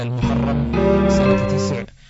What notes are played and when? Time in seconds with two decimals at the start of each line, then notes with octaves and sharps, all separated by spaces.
0.23 C#2 A#2 F#3 A#3
0.73 E3 F3 G3 G#4
1.26 G2 C5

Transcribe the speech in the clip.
المحرم سنة تسع